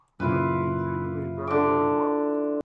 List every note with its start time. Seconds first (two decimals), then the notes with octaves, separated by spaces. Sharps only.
0.20 F#2 A#2 C#3 E4 F4 B4
1.47 D3 D6